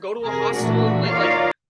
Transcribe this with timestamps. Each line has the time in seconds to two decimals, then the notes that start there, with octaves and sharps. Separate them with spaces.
0.24 C3 G#4 A#4
0.57 A#2 E3 A3 D4 F#4
1.09 D#4 F4 A#4 C#5 D5 F5